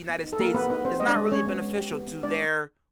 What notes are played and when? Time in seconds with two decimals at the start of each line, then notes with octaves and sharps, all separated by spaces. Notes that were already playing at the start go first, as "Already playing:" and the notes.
0.09 B3
0.24 D#4
0.33 A4
0.39 A#3 G4 A#4
0.55 B3 B4
0.70 B3 D#4 B4
0.85 C4 G4 C5
1.00 G#3 D#5
1.08 D4 D5
1.16 G#3
1.31 G#3 C#4 C#5
1.46 B3
1.62 G#3
1.77 G4
1.92 B3
2.08 B3
2.23 G#3 D4 D5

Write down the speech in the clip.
United States is not really beneficial to their